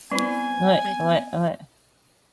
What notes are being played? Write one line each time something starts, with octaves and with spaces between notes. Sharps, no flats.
G3 B3 C4 E4 G#5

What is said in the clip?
Ouais, ouais, ouais